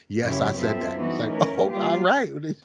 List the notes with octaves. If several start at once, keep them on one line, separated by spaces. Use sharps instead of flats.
F#2 C#3 F#3 E4 G4 C#5
F#2 B3 C4 F4 A4 E5
E3 G3 B3 D#4 E4 F#4
A3 C#4 A#4 B4
G3 A#3 F4 G4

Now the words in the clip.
Yes, I said that. It's like, oh, all right.